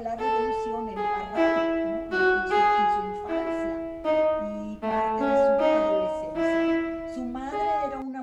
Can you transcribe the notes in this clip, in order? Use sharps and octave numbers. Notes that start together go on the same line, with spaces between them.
A4
G#4
E4
F#4
G#4
E4
D#4
A3
C#4
D#4
E4
G#4